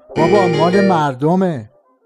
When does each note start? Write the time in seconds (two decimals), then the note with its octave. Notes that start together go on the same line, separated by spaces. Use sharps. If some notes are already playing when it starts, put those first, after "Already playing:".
0.16 A#2 G3 A#3
0.34 G4 A#4
0.53 G#4 C5
0.73 A#4 D5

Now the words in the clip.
بابا مال مردمه.